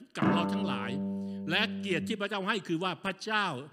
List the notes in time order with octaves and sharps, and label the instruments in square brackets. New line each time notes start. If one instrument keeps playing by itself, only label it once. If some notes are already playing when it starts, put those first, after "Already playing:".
[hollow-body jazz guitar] C2 G2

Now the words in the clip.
กับเราทั้งหลายและเกียรติที่พระเจ้าให้คือว่าพระเจ้า